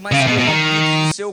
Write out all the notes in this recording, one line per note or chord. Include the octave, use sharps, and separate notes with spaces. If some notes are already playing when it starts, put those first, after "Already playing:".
C#3
C3
B2
B2
D#3